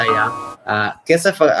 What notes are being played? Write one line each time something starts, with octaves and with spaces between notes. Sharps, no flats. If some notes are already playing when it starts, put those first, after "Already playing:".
Already playing: C#6
D#6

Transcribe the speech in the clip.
היה, הכסף,